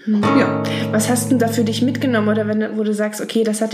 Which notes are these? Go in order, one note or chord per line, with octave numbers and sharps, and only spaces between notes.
A2 D#3 C#4